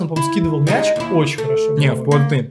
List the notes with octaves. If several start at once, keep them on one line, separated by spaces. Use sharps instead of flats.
E4
G3 G#3 D#4
D#2 E4
A3
A#3